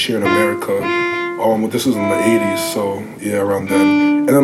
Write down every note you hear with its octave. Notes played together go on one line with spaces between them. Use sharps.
F4
F4
E4
D4